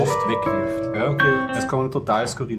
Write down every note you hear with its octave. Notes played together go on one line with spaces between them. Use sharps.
A#4 B4 D5
E4 C#5 C6
C7 C#7
C4 C#6 G6
C4